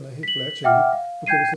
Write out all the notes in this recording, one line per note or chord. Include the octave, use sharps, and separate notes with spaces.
B6 F#7
E5 F#5 G5 D6 F6
F5
G5 G6 G#6 C7 D#7